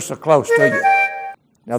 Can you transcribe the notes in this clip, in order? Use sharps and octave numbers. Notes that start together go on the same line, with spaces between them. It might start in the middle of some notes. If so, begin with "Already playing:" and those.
A#4
D#5
C#5
G5